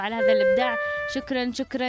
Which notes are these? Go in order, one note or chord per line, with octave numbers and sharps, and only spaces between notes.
C5
C5
D5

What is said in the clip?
على هذا الإبداع. شكرا شكرا